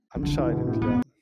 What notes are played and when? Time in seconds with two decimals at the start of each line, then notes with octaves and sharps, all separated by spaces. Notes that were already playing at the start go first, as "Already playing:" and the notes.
0.16 E4
0.23 D3 D4
0.38 E3
0.52 B2
0.67 A2
0.82 B3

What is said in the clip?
Anscheinend, ja.